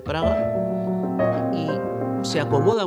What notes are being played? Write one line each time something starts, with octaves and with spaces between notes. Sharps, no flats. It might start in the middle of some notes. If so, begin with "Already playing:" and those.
A3 D5 E5
A#2
F#3
F#3
F#3
C4
A#2 C#5 D#5
C4
G3
G3 C5
A#2
C4
G3
A#2
A#2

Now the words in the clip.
Praga y se acomoda